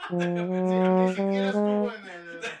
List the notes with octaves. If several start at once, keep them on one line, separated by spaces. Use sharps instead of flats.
F3
F#3
G3
G#3